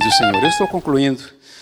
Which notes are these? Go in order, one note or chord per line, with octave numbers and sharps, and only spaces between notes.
A5
G5
F5
A5
G#5